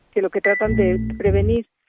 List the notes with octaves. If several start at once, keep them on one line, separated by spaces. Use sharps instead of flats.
B6
A#1 A#2 A3
C#2 F#2 F3